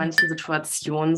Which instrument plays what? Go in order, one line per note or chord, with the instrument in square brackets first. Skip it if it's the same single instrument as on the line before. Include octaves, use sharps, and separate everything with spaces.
[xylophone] A6